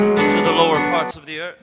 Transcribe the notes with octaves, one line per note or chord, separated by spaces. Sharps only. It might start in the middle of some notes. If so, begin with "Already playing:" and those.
Already playing: F#3 G#3
B3 D4 F#4
F#3
B3 D4 F#4